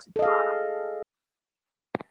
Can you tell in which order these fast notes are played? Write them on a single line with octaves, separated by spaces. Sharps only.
A4 D#5 F5 G#4